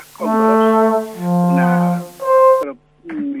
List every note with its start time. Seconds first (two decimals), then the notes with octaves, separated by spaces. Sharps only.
0.22 A3
1.16 F3
2.22 C5